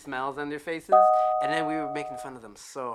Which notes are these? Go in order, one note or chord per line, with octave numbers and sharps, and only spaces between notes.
D#5 F#5 D#6